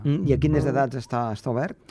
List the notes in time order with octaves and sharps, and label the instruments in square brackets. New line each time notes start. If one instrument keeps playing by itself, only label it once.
[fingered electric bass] D2 C3
[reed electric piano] D#3 F#3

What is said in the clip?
Mm, I a quines edats està, està obert?